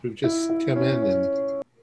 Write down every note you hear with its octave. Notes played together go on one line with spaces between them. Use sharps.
E4
E4
C#4
C#4